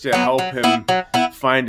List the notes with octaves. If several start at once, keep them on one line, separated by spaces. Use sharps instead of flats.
F#3 B3
F#3
B3 E4
F#3
B3 E4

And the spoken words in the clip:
to help him find